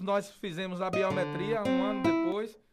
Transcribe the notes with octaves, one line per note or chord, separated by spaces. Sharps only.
D#5
D3
C4
E4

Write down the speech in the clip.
nós fizemos a biometria, um ano depois,